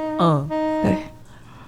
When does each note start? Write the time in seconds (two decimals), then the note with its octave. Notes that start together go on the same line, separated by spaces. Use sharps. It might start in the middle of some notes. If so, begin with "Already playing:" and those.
Already playing: D#4
0.50 D#4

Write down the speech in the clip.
嗯，对。